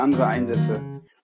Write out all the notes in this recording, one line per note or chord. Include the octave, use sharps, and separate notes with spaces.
D#3 F#3 A#3
G2
D#3 F#3 A#3
C#3